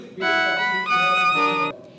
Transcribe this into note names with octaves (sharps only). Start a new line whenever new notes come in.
E4 F#5
B5
F#5 D#6
D4 A#4